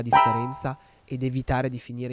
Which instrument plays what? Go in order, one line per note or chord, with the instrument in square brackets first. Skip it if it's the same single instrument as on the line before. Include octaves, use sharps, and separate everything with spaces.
[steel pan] G5 A#5 B5 E6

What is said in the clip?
differenza ed evitare di finire